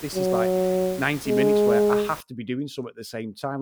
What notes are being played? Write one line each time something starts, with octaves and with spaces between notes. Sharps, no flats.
F#3
G#3